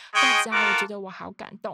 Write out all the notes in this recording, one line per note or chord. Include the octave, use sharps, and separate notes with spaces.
G#3 G#4 D#5 G5 C#6
F4 F#4 A4 A#4 D6